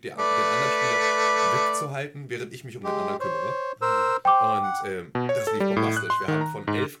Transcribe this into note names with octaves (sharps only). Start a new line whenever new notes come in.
A3 B4 D5
G#3 G4
C5 C#5
A#4 C5 E6
C5 G5 D6
F#5
B2
C#5
A4
G3
A2
F#6
C6
D#3
A#5
G#2